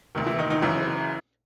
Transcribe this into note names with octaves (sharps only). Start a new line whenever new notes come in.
D2 C3 D#3
E3 E4
D#3 D#4
D#3 D#4
F#1 F#2 C#3 E3 E4